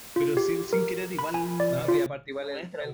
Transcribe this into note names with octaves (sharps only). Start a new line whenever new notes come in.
F4
G4
A#4
B5
G#5
D5
F4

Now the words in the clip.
pero sí, sin querer igual... No, y aparte igual él weón.